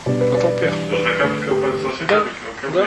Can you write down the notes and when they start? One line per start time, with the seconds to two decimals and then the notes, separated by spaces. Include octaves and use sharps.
0.06 B2 G3 B3 D4 D5
0.21 B4
0.35 D5
0.64 E3 G3 D4
0.93 B4
1.21 D3 A3 D4
1.50 G4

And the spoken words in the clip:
По толпе. Даже на капельке упадет со Да, капельки, да.